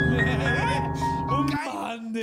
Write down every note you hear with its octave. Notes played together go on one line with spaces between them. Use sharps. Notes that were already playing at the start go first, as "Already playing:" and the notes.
Already playing: F1 D#2 C#3 G#6
A#6
G#6
A#5
G#5
A#5
C#2 C#3 C#6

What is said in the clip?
mezcalito. Caen mande.